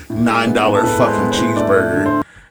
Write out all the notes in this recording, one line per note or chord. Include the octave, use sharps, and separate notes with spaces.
A2
G#3
B3
A2
A4
A2 B4
G#3
C5
B3
C5
A2
A3 D5
A3
D3
C5